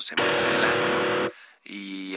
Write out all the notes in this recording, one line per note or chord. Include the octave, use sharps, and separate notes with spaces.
E4 F#4 A#4 B4 C#5 D5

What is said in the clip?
semestre del año y